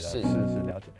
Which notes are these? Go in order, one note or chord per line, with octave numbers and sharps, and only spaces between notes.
B1 B2 F#3 C#4